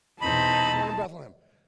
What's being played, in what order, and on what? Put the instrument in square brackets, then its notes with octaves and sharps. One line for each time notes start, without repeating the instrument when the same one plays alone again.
[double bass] E2 B2 [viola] C4 D#4 [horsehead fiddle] A5 [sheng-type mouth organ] B5